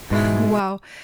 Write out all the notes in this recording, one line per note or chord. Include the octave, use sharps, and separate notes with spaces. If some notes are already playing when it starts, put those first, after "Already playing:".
G#2 B2 G#3 E4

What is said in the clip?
Uau!